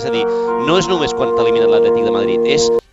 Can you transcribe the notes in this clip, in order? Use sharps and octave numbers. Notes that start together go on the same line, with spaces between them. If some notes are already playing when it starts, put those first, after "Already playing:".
Already playing: A#3 A#4
F#3
A#3 F4 A#4
F#3
A#3 F4 A#4
D#3
A#3 F4
D#3
A#3 F4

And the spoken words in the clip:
és a dir, no és només quan t'ha eliminat l'Atlètic de Madrid, és